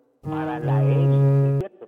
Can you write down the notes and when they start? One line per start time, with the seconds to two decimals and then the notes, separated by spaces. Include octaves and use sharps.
0.25 D#3
0.66 C#3